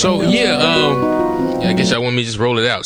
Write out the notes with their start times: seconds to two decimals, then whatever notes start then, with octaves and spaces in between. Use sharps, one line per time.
0.06 G3
0.27 B3
0.63 B4
0.76 F#4
1.02 D#4
1.19 F4
1.39 C4
1.64 F#3
1.77 A3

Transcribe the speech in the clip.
So right yeah, um, yeah, I guess y'all want me to just roll it out.